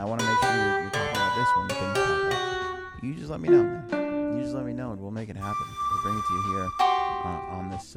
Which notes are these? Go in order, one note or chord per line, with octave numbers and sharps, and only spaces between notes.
B4
G4
D3
B4
C#4
G4
F#4
F4
D4
D6
F#4 G4 C6